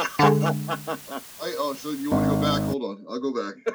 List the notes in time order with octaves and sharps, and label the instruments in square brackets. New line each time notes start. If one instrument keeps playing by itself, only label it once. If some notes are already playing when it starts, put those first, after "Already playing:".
[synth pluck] D3 G#3
[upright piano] G#1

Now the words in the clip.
I, oh, so you want me to go back? Hold on, I'll go back.